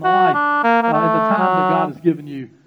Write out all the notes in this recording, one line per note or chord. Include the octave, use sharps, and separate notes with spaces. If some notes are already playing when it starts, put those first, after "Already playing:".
F#4
D4
A#3
A#3
A3
F#3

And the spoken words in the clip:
the life, uh, in the time that God has given you